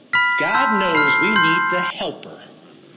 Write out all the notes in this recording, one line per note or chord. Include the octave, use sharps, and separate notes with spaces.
B5 F6 B6
A5 C6 E6 G6
B5 F6 C7
C7
C6 G6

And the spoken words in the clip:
God knows we need the helper.